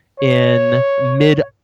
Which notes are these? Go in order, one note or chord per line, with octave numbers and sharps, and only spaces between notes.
C#5